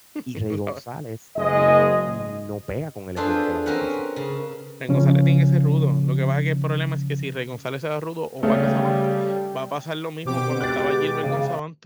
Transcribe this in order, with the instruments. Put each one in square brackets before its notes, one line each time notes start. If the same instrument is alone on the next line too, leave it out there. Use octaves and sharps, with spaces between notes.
[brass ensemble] F#1 G#3 D#5
[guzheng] D4 F4 G#4 A4 B4 C5
C4 C#4 A#4 B4 F#5
C#3
[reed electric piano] C#3 F3 C#4
[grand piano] C#3 A3 [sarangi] G3
[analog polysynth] B2 G4 D6 [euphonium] C4
[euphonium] G#3 [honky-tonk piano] F#6 A6
[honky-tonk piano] C#3